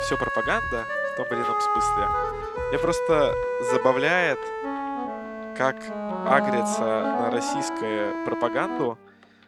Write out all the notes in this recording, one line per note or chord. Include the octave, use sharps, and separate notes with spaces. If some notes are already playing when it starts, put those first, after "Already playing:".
Already playing: C#5
D5
C#5
D5
G#4
B4
A4
G#4
A4
B4
A4
B4
B4
A4
C#4
B3
A3
G#3
F#3
A3
G#3
A3
C#4
B3
C#4
D4
E4
B3